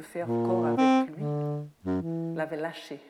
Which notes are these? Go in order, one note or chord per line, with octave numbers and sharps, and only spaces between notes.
A#2
C4
D3
F#2
E3